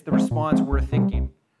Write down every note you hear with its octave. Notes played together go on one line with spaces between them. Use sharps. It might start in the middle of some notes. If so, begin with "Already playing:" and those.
F3 G#3 C4
A#2
F3 G#3 C4
C2
B2 G3
C2